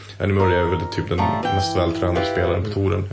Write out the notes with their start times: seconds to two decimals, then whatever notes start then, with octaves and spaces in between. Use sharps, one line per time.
0.39 F2 A#4
1.18 A2 G3 A3 F4 A5 A#5
1.43 E3 G5
2.15 E4 F4 G4 B4